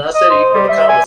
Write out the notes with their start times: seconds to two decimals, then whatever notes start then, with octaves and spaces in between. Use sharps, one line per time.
0.14 D#5
0.30 C5
0.54 G3
0.69 E5
0.89 G#5